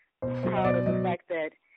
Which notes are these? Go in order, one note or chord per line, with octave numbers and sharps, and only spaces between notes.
B2 C5
F#3 C5
D#5
B2 D5
F#3 D#5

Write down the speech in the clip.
proud of the fact that